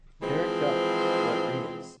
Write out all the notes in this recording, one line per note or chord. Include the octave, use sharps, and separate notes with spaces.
E3 F3 G#3 C4